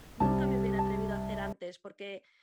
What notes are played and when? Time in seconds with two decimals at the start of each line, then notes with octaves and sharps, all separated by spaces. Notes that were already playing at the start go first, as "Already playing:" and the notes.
0.20 C2 C3 G3 A5
0.79 A5